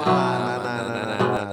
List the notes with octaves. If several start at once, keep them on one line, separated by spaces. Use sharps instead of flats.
B2 F#3 B3 E4
B2 G#3 B3